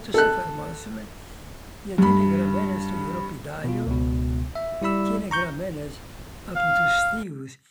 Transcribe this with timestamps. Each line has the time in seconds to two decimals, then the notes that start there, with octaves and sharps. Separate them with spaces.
0.14 A4 F#6
1.98 G2 B5
3.64 B2 F4
3.87 C#2 B2
4.56 E5
4.82 G3 E4 D5 B5 E6
5.31 A#5 C#6 G6
6.56 F5